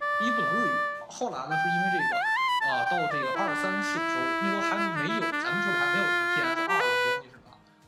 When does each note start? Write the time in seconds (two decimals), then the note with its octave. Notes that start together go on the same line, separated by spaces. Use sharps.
0.02 D5
1.51 G5
1.99 A5
2.12 F5
2.25 A5
2.37 C6
2.49 B5
2.61 A5
2.74 G5
2.86 G5
2.98 F5
3.11 D5
3.23 C5
3.35 E4
3.48 D4
3.97 E4
4.96 D4
5.09 E4
5.21 E4
5.32 D4
5.45 F4
6.43 E4
6.56 E4
6.68 G4
6.80 B4